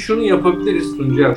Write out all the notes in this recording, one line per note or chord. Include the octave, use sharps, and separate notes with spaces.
D4
D4
G4
D4
D4
D4
F4